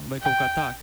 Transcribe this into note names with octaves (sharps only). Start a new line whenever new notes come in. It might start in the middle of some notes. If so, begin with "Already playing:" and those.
G5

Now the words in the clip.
vai kaut kā tā,